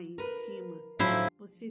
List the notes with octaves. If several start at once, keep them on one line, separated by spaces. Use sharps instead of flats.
A#4 B4
A2 D#3 F3 F#3 E4 C5